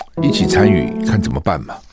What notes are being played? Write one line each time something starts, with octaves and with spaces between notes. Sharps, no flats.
E3
G#3
F#3
F#4
A3